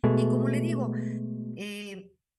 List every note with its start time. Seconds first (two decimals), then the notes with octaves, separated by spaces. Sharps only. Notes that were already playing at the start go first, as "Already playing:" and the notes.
0.04 B2 G#3 A3